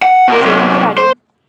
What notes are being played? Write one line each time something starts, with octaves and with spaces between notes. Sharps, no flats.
F#5
B2 A#4
C3 F#3
C5